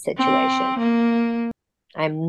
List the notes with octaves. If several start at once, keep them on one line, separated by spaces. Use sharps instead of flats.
C4
A#3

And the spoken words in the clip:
situation. I'm